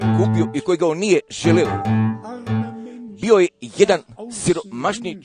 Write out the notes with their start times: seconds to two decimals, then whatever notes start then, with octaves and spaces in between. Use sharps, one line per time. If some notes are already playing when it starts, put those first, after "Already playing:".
0.01 A2
1.44 A2
1.65 G2
1.85 A2
2.47 A2